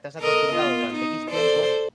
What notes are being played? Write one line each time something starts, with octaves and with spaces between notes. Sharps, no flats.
A4 A#4 D#5
B3 F4
D#4
A4 C5 D5